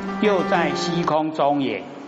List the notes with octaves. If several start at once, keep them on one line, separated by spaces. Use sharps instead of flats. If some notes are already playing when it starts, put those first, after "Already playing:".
Already playing: G3
G4
G3
G4
F3
G4
F3